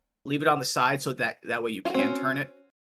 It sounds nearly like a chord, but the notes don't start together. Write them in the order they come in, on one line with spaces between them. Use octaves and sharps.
F4 F#4 C4 C#4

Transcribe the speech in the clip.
Leave it on the side so that that way you can turn it.